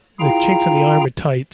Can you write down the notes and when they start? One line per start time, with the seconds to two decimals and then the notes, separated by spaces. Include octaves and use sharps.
0.20 E4 F4 G#4 F5 G5 A#5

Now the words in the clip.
the chinks in the armor tight.